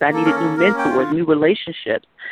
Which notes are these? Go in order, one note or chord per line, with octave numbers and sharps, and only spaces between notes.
A#3
A4
C#4 A#4
A4
A#3
A#3 A#4
C#4
G5
F4